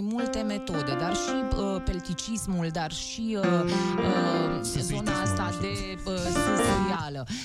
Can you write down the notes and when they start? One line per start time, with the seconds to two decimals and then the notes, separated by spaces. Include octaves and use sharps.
0.19 C4
0.74 D4
0.91 F4
1.09 F4
1.28 C4
3.43 F3
3.72 G3
3.98 A#3
4.09 D4
4.16 C4
4.34 F4
5.07 D4
6.25 F4
6.35 D4
6.46 C4
6.58 A#3
6.68 G3